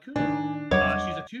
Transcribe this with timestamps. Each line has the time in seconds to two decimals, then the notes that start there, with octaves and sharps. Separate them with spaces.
0.16 A2 D#3 D4 D5 G#5
0.71 E2 F#3 G3 C#5 D#5 F#5 D6